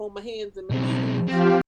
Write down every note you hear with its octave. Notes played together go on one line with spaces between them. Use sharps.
B1 C4
F3 C4 F4 G4